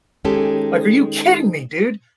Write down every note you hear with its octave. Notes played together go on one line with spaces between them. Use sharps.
D#3 G#3 C#4 G4 A4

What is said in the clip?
like, are you kidding me, dude?